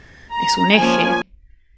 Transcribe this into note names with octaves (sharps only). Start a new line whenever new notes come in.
A#5
F3 A#3 C#4 G#5